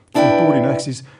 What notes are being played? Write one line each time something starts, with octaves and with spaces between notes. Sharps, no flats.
B2 D4 E4 G#4 B4 G5